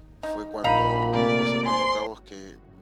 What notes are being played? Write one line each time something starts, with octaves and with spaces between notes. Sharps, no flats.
D#4
A#1 A#2 D#4 F5 A#5 B5 D#7
C3 A3 A#3 D5
C5 G#5 C6